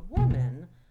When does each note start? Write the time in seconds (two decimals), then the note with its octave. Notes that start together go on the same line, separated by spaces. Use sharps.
0.17 B2
0.30 B2